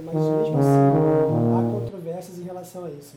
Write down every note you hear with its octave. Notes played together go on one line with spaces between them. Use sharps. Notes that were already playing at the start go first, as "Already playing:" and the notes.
D#3
C#3
D#3
A#2